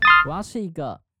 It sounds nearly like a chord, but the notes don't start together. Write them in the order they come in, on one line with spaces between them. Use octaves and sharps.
A6 D#6 C6 F6